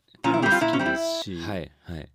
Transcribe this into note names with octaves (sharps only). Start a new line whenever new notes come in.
A#2 C#4
E4
G3 C4 G4
F4
A#2 E4
C#4
G3 C4
E4